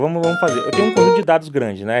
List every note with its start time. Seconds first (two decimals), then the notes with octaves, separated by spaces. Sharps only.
0.23 F5
0.48 D#5
0.73 F#4
0.97 A#4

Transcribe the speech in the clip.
Vamos, vamos fazer. Eu tenho um conjunto de dados grande, né?